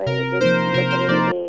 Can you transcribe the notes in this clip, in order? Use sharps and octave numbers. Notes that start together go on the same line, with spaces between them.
C3 A#4
F3 A#3 D#4 C5
C3 A#4
C5
F3 A#3 D#4 D5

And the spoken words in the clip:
eh, de,